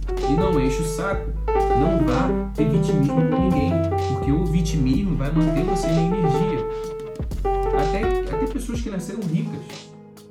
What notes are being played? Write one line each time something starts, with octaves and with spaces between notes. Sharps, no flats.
F#4
G4
A4
A4
G4
G4
E4
D#4
B3
C4
G3
A3
G3
G3
C4
B3
C4
C4
E4
G4
D#4
E4
F#4
G4
E4
G4
A4
G4
A4
G4
A4
G4
F#4
A4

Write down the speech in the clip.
E não enche o saco. Não vá ter vitimismo com ninguém, porque o vitimismo vai manter você na energia. Até, até pessoas que nasceram ricas.